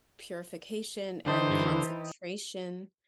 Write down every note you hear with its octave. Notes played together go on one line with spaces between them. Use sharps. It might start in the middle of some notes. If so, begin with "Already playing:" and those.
D3 E3 D#4 C5 G5 A5